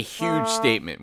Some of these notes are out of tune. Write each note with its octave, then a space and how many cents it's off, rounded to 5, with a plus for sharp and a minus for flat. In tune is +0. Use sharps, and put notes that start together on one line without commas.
A3 +30